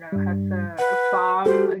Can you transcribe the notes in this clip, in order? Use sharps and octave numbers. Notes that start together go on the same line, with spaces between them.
G2 G3
B4 F#5
F#4 G4 A4 C5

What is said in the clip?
know have a, a farm, a